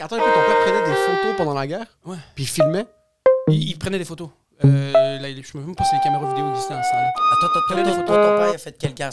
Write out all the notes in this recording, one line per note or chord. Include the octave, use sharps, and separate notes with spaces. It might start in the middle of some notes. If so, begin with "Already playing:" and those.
D#4 A#4 C5
G4
D#5
C5
D#3
C#3
E5
G5
G4
F#5
D#6
F4
G#3